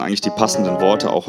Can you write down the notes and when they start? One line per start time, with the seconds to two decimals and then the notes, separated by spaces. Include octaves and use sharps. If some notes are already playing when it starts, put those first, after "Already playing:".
0.23 G#3
0.41 F#3
0.54 C#3
0.67 G#3
0.79 A4
0.96 D3